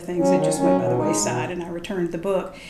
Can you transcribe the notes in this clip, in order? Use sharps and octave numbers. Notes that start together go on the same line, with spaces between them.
F#3 C#4
D#3
F#3 C#4
B2
G#3 D#4
B2